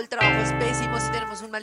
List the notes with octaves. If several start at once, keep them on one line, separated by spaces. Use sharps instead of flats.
C2 D#3 G4 A4 C5 F5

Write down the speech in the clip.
el trabajo es pésimo. Si tenemos un mal